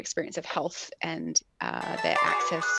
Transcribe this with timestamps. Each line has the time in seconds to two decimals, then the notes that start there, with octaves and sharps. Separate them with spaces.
1.81 E4 A4
1.97 E5 A5
2.16 D5 A#5 C6
2.28 F#4 G#4
2.40 B4
2.60 G#4 D#6 F#6